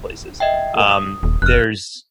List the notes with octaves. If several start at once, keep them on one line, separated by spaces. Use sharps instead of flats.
D#5 E5 G5
D#6
D#1
F1 F6 F#6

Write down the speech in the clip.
places. Um, there's